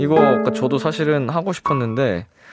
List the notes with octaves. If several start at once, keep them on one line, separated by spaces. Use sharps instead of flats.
A3 G#4 D5
C#6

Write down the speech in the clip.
이거 아까 저도 사실은 하고 싶었는데